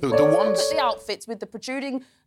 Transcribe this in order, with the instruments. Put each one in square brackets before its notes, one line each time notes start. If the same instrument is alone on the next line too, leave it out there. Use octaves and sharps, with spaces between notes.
[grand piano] A4 C#5 D5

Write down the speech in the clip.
The, the you ones... look at the outfits with the protruding,